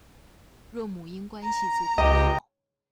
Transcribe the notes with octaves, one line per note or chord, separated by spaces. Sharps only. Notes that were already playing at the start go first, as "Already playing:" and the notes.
A#5
C#2 G4 D#5